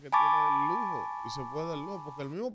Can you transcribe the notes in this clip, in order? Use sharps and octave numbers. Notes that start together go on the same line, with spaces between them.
G#5 A5 B5 C#6 D6 A6